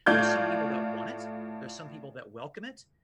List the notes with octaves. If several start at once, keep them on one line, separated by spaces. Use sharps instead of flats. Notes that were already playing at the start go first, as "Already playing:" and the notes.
A2 A3 F4 D5 G6 G#6